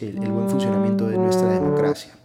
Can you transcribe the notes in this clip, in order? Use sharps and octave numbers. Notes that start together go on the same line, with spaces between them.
G3
F#3
D3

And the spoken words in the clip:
el, buen funcionamiento de nuestra democracia.